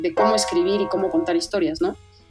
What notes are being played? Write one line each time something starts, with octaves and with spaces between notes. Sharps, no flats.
C5 E5 F#5 A#5 C#6